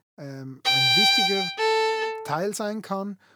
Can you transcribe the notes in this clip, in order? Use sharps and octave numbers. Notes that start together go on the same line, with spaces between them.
G5
A4